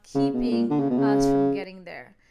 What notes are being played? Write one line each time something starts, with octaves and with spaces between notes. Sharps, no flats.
C#3
B2
A#2
D3
C#3
B2
C#3